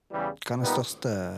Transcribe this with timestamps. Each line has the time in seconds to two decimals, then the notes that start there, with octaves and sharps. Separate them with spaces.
0.11 E2 C#3 E3 G3
0.60 A#2 G3 B3 D#4 A#4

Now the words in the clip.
Hva er den største